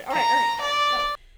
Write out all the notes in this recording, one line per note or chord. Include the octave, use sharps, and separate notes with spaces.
A#5
D5